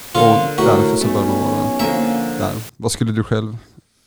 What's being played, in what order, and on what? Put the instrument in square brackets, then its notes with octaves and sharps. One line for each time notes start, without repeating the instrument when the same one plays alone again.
[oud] D3 A#3 C#5 [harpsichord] F4
[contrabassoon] A2 [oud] D3 G4 [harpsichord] F#4 [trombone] A#4
[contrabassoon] B1 [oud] A3 [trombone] C#4
[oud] D3 F3 A#3 [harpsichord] E5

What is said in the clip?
Och därför så bör man vara där. Vad skulle du själv